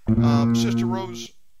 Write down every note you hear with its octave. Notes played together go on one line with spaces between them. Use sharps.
A2
A#2